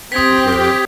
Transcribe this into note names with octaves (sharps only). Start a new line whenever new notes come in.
C4 G4 D#6 G#6 B6